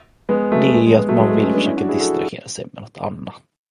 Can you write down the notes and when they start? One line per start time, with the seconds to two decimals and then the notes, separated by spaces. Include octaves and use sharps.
0.29 G#3 B3
0.52 F#3 A3
0.74 G#3
0.86 G#3
0.97 G#3 B3
1.09 F#3 A3
1.20 G#3
1.43 A3 C#4
1.54 B3 D4
1.66 C#4 E4
1.77 D4 F#4
1.89 E4 G#4
2.00 F#4 A4